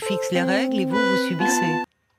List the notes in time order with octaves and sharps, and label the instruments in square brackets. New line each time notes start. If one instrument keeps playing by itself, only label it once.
[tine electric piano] A4 C5
C4
[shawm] B4
[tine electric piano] B3 F4 [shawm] A5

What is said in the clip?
fixe les règles et vous, vous subissez.